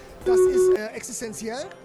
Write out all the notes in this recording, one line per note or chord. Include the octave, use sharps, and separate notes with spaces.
F#4
F#4